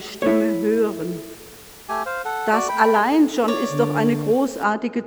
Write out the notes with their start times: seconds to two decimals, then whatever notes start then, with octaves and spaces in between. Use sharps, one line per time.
0.22 E4 C#5
1.89 A3 G4 G#5
2.06 C5 F5
2.25 A4 F#5
2.53 F#4 D5
2.69 G5 B5
3.48 C#5 D5
3.70 D3